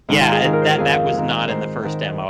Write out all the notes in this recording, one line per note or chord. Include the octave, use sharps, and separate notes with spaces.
G#2 D#3 D#4
F4
G#4
G#2 D#3 G#4
A#4
C5
A#4
F2 D#3 G#4
G#2 D#3
G#2 D#3 C5
G#2 D#3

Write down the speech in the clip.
yeah, and that that was not in the first demo.